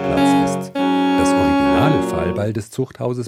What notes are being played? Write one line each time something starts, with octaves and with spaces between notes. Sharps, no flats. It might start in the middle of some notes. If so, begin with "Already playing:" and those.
Already playing: F#2 C#3 F#3
C#4
G#2 F#3 C#4
A#2 F#3